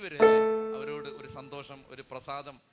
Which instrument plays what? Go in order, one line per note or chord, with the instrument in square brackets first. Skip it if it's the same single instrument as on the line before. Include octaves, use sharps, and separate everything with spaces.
[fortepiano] A3 A4